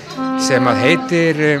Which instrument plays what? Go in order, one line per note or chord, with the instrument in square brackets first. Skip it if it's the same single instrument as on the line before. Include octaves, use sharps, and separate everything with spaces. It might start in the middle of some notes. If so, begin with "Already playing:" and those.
[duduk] C4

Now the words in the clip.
sem að heitir